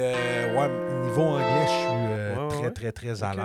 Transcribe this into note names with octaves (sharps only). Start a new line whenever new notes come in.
F3 D#4
A4 E5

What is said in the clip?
euh, ouais, niveau anglais, je suis euh, Ouais, ouais, très, très, très à Ok.